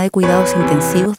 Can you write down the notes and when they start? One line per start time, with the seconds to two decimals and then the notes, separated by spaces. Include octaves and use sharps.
0.23 E2 B4 C#5
0.60 C3 E3